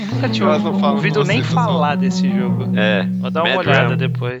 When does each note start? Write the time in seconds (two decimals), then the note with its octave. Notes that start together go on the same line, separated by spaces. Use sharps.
0.12 A#2 C4
0.27 A3
0.41 G#3
0.56 G#3
0.71 G3
0.86 G#3
1.01 D#3
1.15 D3
1.30 A#2 D#3
1.49 E3
1.69 F3
1.89 F#3
2.09 F#3
2.28 G3
2.39 F#3
2.48 A#2 F3
2.61 F#3
3.66 B2 E3